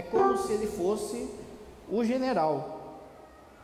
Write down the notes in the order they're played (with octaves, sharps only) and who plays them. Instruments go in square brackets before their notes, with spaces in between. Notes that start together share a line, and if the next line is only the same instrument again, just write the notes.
[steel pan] F#4 G4